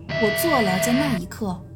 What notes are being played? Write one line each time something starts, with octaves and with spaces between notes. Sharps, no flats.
D#2 E5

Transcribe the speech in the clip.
我做了在那一刻